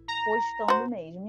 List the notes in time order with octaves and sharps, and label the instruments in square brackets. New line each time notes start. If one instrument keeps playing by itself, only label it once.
[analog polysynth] A#5
[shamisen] F#4 C5